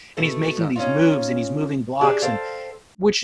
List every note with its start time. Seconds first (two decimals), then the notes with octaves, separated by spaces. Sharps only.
0.17 B2 A3 A4
0.76 C#4 D#4 F4
2.01 D4 E4 G4 G#4
2.22 A4 C5 F5 G5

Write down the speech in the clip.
and he's making Yeah. these moves and he's moving blocks and which